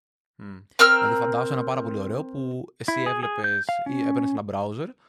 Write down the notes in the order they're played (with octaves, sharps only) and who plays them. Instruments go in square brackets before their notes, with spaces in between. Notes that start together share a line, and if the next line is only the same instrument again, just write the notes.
[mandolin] C4 A#4 E6 F6
[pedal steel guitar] E4
G#4
G#4
G6
F5
C#4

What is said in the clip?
Μμ. Δηλαδή, φαντάσου ένα πάρα πολύ ωραίο που εσύ έβλεπες ή έπαιρνε ένα browser,